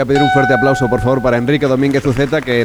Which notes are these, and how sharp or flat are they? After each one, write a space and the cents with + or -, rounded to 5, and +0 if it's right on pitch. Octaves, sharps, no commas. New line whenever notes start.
F#5 +25